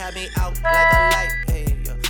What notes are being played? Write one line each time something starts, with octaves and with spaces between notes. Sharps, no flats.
E5 B5 G#6 B6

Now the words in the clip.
Had me out like a light, yeah.